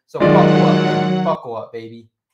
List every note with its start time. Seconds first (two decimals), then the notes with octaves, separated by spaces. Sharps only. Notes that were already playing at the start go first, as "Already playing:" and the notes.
0.20 D#3 F#3 G#3 F4 D5 F#5